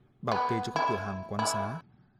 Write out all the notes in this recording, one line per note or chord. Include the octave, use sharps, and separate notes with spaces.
B3
E4
E4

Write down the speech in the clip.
bảo kê cho các cửa hàng quán xá.